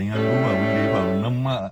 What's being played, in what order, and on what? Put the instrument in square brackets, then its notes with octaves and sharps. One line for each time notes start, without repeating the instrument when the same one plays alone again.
[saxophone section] A2 G3 A3 C#4 A4